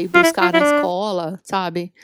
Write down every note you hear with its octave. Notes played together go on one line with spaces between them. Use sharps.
F4
E4
F4
E4
D4